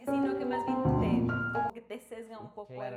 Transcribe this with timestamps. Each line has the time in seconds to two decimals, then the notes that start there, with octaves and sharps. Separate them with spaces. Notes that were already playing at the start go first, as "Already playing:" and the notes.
0.07 C#4
0.23 G4
0.40 B3
0.53 A#5
0.68 C4
0.85 D2
0.98 F2
1.11 A#2
1.29 F6
1.55 G#5